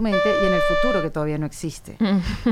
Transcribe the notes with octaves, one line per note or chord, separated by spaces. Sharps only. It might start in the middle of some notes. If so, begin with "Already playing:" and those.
D5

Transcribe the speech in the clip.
mente y en el futuro que todavía no existe.